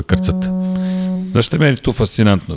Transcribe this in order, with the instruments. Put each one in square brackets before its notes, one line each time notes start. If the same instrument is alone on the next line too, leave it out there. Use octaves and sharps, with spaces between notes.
[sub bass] F#3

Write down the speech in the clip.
je krcata. Znaš što je meni tu fascinantno?